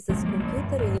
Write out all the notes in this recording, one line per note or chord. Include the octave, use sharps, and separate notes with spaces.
F3 G#3 C4
G3 A#3
A1
F#2
A1 G#2